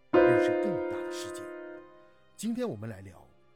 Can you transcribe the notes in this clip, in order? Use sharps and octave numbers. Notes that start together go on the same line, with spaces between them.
D#4 F4 B4 C5